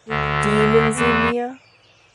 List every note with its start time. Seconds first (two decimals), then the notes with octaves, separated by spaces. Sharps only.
0.08 D2 D3
0.96 E2 E3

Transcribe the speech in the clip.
dienen sie mir?